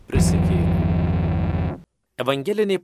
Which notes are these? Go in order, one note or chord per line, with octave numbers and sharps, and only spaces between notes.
G1 E2 E3 F#3